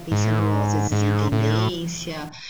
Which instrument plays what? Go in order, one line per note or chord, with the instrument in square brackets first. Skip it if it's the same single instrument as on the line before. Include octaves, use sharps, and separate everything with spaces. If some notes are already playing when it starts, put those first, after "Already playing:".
[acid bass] G#2
A2
G#2
G#2
A2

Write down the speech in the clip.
Pensando às vezes em tendência,